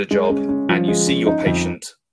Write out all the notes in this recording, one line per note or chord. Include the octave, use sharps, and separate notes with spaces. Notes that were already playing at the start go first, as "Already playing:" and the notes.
G#3
C#4
C#4
F3
G#3
C#4
D#4
F2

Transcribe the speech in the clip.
a job and you see your patient